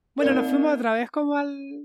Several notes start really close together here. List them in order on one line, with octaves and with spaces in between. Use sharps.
A#4 D5 C4 D#4 A#3